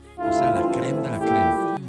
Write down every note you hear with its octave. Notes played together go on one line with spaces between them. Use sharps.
D2 D3 A3 E4 F4 G4
A1 G2 D3 A3 C4
A1 A2 E3 A3 E4
A#2 A3 E4 G4